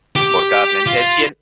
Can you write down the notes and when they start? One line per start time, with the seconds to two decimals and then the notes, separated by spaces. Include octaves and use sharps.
0.16 G4
0.87 F4